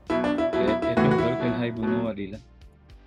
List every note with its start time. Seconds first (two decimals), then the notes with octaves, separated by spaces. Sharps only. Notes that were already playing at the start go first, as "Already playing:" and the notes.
0.10 B2 F#3 E4
0.24 D4
0.38 E4
0.53 B2 F#3 E4
0.67 E4
0.82 E4
0.97 A2 E3 F#4
1.11 F#4
1.18 E4
1.40 B2 F#3
1.83 B2 F#3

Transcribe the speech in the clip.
O sea, esto es peor que el Haibu no Barila.